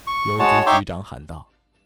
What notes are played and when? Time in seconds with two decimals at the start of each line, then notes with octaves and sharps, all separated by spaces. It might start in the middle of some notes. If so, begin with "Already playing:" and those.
0.07 C#6
0.39 G#3 F#4 C#5 A5
0.67 D#4 C#5 E5 G5 C6 D6